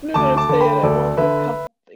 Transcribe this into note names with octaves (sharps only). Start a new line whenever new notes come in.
D2 A5 D6
A5 D6
D3
G5 B5
D2 A4 D5
D3 B4 E5